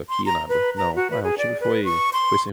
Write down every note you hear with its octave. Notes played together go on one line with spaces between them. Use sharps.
C6
A#5
B4
A#5
F#4
B4
G#4
D5
B4
C#6
C6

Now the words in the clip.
aqui, nada. Não, ah, o time foi foi sem